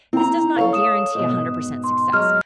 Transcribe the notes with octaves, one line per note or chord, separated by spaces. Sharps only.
C4 E4 A#5
A4 C#5 F5
D#6 E7
G#2 B2
C6
F#3 G#3 F6